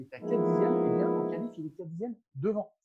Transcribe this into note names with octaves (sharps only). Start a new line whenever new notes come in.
F3 G#3 A#3 B3 D#4 E4